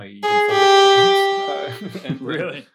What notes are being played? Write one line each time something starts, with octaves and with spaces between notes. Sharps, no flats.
G#4
G4